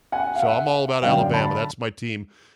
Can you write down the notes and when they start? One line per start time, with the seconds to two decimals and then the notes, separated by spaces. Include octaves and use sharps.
0.12 F#5 G#5
0.35 F5
0.42 E5 F#5
1.02 F#2 D3 F#3 F5 G5
1.33 A5 B5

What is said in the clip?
So I'm all about Alabama. That's my team.